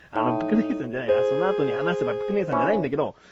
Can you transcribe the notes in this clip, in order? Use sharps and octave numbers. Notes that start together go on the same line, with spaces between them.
A2 D#4
G#4 C5
E3 C#4 D4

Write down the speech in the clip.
あの、ぷく姉さんじゃない。あ、その後に話せばぷく姉さんじゃないんだけど、